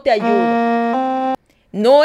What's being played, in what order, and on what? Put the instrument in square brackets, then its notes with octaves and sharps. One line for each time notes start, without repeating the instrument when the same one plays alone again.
[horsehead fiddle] A#3
C4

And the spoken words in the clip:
te ayudo. No